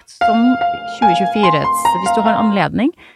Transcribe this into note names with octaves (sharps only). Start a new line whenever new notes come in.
F5
F5
G#5
C6
C6
A#5
F5
F5